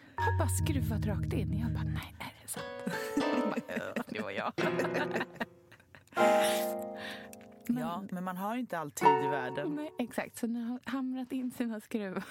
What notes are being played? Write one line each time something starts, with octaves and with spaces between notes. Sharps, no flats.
F#2 A#5 G#6
D#2 A2 D#3
B3 C#5
A4
B3 C4 D4 D#4 D5 E5
F#2 B2 E3 F3
G#3 A#3 C4 F4
F#4 A4 A#5